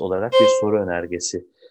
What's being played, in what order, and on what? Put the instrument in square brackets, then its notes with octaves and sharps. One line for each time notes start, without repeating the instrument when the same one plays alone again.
[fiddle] C5